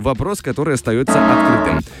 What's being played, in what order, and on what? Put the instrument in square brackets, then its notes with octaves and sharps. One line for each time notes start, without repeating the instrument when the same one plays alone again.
[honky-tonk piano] F#2 D#6 [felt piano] A3 [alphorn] D#4 [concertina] C#5 E5 F5